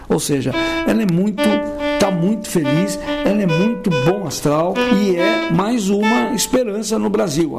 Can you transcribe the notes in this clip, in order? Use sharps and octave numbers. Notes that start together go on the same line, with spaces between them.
E4
D4
D4
D4
D4
B4
B4
B3
E4
A4